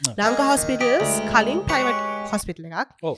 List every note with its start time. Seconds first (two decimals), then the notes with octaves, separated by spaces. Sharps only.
0.22 G#3 A#3
0.57 D#3
0.81 G4 D#5
1.00 D2 G#3
1.69 G#3 G4 B4 C#5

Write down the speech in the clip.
ලංකා හොස්පිටල්ස් කලින් ප්‍රයිවට් හොස්පිටල එකක්